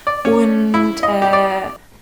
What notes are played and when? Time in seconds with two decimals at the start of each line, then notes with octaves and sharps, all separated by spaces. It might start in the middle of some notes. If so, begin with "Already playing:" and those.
0.07 D5
0.25 C#4
0.74 E4
1.03 D#5
1.22 G4
1.33 D5